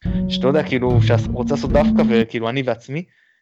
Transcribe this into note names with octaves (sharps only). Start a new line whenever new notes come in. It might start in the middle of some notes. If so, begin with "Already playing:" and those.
F#3
A2 D3
A#3
G#3 A3